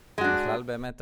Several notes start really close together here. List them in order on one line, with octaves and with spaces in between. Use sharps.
G#3 F#4 D4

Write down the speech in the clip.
גם בכלל באמת